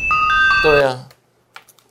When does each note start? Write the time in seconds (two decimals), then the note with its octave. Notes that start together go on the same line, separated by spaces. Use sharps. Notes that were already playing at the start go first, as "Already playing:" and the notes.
Already playing: E7
0.11 D#6
0.30 G6
0.51 D6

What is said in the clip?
对呀，